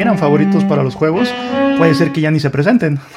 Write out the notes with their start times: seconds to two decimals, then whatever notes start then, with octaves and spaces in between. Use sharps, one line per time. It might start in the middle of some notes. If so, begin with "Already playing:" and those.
Already playing: G3
1.14 B3
1.51 C#4